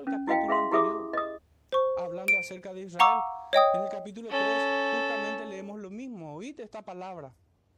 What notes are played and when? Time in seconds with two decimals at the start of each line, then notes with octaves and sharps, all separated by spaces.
0.07 C#4
0.27 E4 F#4 D#5 F5 G5
0.48 G#4 E5 F5 C6
0.71 E4 G4 G#4 E5 D6 D#6
1.13 D#5 D#6
1.72 C5 C#6
2.28 D7
2.99 F5 F#5 A#5 C#6 D6 E6
3.53 C#5 D#5 G5 D#6
4.30 C#4 A4